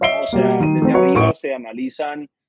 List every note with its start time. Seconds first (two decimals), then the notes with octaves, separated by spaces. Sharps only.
0.01 C#5 D#5 E5 C7 D7 G7
0.33 B2 G3 A#3
0.60 D#3 D#7
0.82 A3 C4
0.93 F#3 F#4 B4 C#5
1.15 A1 C#6 D7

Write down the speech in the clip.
¿no? O sea, desde arriba se analizan